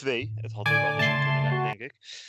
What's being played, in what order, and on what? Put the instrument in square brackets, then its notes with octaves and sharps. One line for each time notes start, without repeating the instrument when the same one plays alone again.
[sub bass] A2
[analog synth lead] D3 [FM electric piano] D5 G#5 D6
[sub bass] C#3 [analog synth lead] A3 [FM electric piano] A5 C6
[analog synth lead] F#4